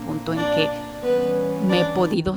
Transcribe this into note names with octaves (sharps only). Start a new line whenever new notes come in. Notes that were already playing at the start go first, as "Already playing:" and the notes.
Already playing: A#2 A#3
D4 D5
E3 G3 B3 C#4 B4
D4 D5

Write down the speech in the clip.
punto en que me he podido